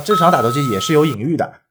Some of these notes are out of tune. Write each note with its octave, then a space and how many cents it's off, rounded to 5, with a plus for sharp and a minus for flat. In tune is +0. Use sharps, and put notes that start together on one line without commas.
E6 -35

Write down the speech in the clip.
这场打斗戏也是有隐喻的